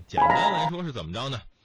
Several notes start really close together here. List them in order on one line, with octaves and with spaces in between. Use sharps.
G#5 B5 F5 A#5